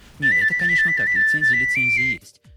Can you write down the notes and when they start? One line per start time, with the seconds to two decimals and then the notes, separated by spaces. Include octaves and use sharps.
0.23 A6
0.32 B6
0.41 A6
0.51 B6
0.60 A6
0.69 B6
0.78 A6
0.88 B6
0.97 A6
1.07 B6
1.16 A6
1.41 A6
1.53 B6
1.75 D7
1.97 C7